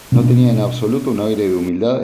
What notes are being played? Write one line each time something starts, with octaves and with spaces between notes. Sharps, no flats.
B2 B3 D4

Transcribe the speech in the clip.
no tenía en absoluto un aire de humildad